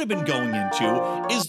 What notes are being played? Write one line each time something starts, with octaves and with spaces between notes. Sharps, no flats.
D4
D5
G5
A#3
F3
C#5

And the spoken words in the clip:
have been going into is